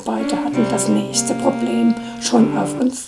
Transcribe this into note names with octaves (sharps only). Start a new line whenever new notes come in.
C#4 D4
C3 G3
A#3
D3 G3